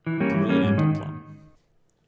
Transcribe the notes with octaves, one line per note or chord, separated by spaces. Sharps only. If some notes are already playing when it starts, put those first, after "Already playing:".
E3
G3 A#3 C#4
E3
G3 A#3 C#4
G#2
D#3